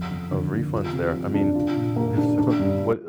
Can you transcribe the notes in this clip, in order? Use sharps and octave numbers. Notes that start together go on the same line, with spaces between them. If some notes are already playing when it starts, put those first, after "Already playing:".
Already playing: F2
F2
D3
A#3
F4
C3
F3
D4
F4
A#2
A#3
D4
D4
G2